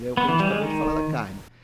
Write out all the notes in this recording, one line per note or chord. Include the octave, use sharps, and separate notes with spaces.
B3
E3
G3
G#3
D#3